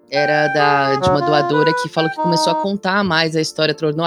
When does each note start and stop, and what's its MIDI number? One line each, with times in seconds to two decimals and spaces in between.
0.16 0.56 79
0.59 0.98 68
1.01 1.15 54
1.20 1.50 65
1.52 1.84 71
1.97 2.12 79
2.17 2.63 63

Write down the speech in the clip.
era da, de uma doadora que falou que começou a contar mais a história, tornou